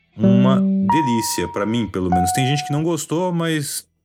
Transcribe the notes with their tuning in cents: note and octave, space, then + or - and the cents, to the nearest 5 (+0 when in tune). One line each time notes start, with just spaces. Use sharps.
G3 -25
A#5 +20
F#5 -15